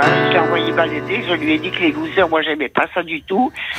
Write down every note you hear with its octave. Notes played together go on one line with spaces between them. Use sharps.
B2 D3 A3